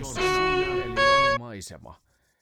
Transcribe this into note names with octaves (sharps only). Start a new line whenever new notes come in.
F#4
C#5